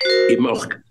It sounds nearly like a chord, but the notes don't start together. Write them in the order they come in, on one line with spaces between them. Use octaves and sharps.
C5 F#4 A#4